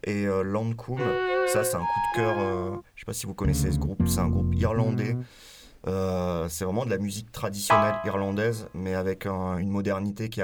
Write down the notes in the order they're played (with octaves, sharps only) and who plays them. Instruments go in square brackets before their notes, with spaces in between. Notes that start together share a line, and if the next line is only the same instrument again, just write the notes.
[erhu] F#4 [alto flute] B4
[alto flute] C5
[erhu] G#5 [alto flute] A#5
[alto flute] F4
[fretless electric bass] D2 C#3
F1 F2 F3 A#3
B2
[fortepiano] E5 G#5 B5 C6 D6 D#6